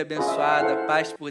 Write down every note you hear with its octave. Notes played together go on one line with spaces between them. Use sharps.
C#4 F4 G#4 B4 D#5
E5
E5
F5
E4 A4 C5 F#5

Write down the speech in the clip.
abençoada, paz por